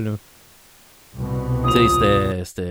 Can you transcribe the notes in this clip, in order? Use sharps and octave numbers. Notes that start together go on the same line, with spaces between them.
C2 B2
D#2 F3 D#6 F7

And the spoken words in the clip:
Là. C'était.